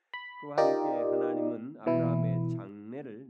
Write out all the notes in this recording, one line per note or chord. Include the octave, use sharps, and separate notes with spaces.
B5
D#4 F4 G4 A#4 D5 D#5
B2 E3 E4